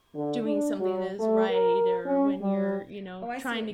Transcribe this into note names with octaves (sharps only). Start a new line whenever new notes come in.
D3
D4
F#3
A3
A#4
C#4
G3